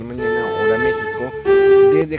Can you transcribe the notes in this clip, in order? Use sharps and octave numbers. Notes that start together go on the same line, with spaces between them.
A4
G4